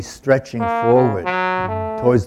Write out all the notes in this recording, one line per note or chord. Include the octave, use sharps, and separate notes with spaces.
A#3
C#3
F#3
A3